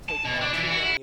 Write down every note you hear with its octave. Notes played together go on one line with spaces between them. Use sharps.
A5
B2
D4
E3
F#4
E4